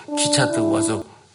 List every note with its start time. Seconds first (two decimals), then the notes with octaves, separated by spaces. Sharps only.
0.08 D4
0.49 E4